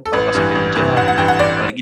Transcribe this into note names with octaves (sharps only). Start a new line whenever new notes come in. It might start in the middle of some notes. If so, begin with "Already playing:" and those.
A4
A1 B4
G2 E3
A1
G2 E3
A1 F#5
F#5
G2 E3 G5
F#5
A1 D5